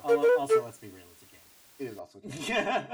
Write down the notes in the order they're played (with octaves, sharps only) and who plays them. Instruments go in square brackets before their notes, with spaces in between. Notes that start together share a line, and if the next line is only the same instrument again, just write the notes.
[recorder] A#4
A#4
B4
A4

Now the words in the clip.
Also, let's be real, it's a jam. It is also a jam.